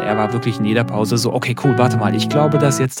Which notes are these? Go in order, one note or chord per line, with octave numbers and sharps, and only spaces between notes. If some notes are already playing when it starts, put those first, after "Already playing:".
Already playing: E4 F#4
G4
B2 F#3 C#4
A2 E3 A3 F#4
E4
E4